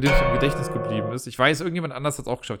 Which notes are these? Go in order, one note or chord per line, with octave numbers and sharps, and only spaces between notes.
D#3 F3 F#3